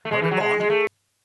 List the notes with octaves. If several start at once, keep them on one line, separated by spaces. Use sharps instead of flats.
A3
G#3
E3
F#3
G#3
G#3
A3